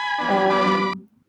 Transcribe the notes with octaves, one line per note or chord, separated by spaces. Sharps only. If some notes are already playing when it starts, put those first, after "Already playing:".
Already playing: G#5 B5
F3 B3 D4
F3 B3 D4 B5 D6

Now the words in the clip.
Ehm,